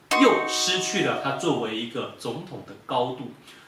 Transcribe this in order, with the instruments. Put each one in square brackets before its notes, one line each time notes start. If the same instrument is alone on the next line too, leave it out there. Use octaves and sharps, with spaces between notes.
[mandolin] D#4 F#4 C6